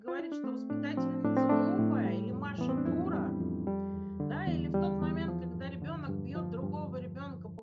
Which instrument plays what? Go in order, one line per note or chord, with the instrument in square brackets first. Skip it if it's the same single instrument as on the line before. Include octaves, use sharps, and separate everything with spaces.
[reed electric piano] F4
E4
D4
A3 C4
A2 D4
F3 C4
A2 D4
C4
A3 D4
A2
G3
F2
E3 B3
C4
D4
F2 E4
G3
F2
G3
E2
D3
E2
G3
E2
F3
G2
D3
G2
F3
G2